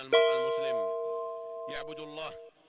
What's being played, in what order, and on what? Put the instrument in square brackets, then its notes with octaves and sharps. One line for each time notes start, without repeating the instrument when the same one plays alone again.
[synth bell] A#4 E5 C6